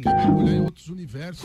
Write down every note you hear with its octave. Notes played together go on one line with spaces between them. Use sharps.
G#1 G5
G2 D#3
G#1